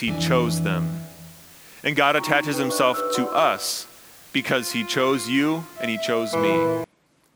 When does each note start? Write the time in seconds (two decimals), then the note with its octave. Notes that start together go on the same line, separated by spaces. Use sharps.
0.06 F2 E3 D4 G#5
2.17 D#4 F4 G5 A#5 C#6
2.51 D4 A4 B4 G5
2.70 C5 D5 E5 C#6
2.94 G4 B4 C#5 E6
3.14 E4 F#4 D5 F#5 C6
4.38 F4
5.77 E5
6.33 A#2 E3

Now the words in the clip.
he chose them. And God attaches himself to us because he chose you and he chose me.